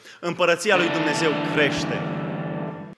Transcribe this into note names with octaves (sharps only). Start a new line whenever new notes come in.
G2 D3 E3 D4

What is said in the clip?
împărăția lui Dumnezeu crește.